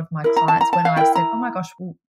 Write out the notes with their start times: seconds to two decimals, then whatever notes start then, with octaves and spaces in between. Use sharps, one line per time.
0.24 E4 A#4
0.37 A#5
0.48 A5
0.61 A#5
0.73 A5
0.85 F5
0.96 E4 A#4 G5
1.15 A#5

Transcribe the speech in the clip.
of my clients, when I've said, oh my gosh, well,